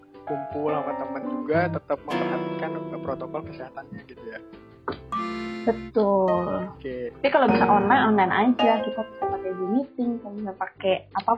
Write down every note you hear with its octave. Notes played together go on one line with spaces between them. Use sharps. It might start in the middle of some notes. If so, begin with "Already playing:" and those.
E5 F5 G#5
C4 C#4 D5
A#5
B3 D4 C6
G2 E3 D#4
D#3 F#3 B3 E4 F4
A3 F4 D6
D#5
E2 A#2 F#3 A#4 F#5 D#7
G#1
B3 D#5 G#5 F7
C5
G4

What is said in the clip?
kumpul sama teman juga tetap memperhatikan protokol kesehatannya gitu ya Betul. Oke. Okay. Tapi kalau bisa online online aja, kita bisa pakai Zoom meeting, kita bisa pakai apa